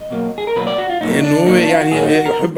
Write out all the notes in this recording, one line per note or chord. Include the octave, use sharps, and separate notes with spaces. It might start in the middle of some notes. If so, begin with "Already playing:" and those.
Already playing: D#5
B2 F#3 A#3
G#4
A#4
B2 F#3 A#3 B4
D5
F#4
F4
A#2 F#3 A#3 D#4
D4
A#2 F#3 A#3 D#4
D4
F4
F#4
A#2 F#3 A#3 G#4
D#4
F#4
A#4